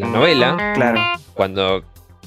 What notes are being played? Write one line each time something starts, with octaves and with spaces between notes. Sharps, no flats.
A#2
F4
F3
G#3
A#2
F4